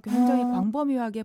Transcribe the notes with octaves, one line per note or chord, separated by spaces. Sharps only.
B3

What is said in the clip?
굉장히 광범위하게